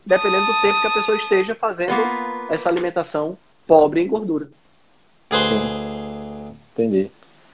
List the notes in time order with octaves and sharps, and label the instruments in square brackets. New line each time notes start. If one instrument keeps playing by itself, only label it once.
[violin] A5 D#6
[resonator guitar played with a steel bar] A#3 B3 F4 B4
[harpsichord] D2 G#4 B4 C5 C6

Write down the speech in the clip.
dependendo do tempo que a pessoa esteja fazendo essa alimentação pobre em gordura. Sim. Entendi.